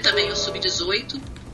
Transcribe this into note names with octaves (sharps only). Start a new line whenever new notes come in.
D4
G#3
E3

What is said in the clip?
também o sub-18,